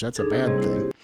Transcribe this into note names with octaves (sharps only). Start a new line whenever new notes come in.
D4 D#4 G#4 A4
C3 A#3
G3 C4 G#4 C5 C#5 D#5
E4 C5
G4